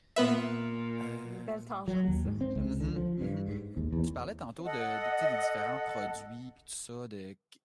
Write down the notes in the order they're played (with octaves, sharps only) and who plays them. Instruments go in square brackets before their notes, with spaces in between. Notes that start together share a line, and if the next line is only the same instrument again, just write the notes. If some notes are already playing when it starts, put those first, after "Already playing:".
[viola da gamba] A#2 [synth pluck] B3 B4 E5
[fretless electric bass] F#3
D#2
G#2
C4
C#2
D3
F3
G2
G#2
D#2
E2
[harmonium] A4 F#5 [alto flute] D#5